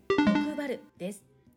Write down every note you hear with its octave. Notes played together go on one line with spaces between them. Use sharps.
G4
D4
G#3
D4